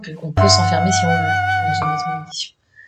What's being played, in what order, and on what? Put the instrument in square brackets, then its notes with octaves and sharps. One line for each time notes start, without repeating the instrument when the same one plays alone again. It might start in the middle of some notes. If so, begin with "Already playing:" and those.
[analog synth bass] G2 [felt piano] E5 C6 [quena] F#5
[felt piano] D6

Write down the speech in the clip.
peut, on peut s'enfermer si on veut quand on est dans une maison d'édition.